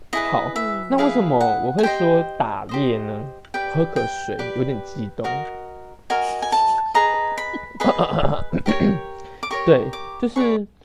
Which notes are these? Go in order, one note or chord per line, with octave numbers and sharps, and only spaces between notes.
E4 G#4 B4 D#5
E5
E4 G#4 B4 F5
F#5
G#5
G4 C5 D#5 G5
G4 C5 D#5
G4 B4 D5 G5
G5
G4 B4 D5
F#4 A#4 D#5
F#4 A#4 D#5 G#5
G#5
A5
G#4 B4 D#5 A#5
B5
G#4 B4 D#5 B5
G4 A#4 C#5
D6
G4 A#4 C#5 C#6
D6
G#4 B4 D5 C#6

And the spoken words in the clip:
好，那为什么我会说打猎呢？喝口水，有点激动。对，就是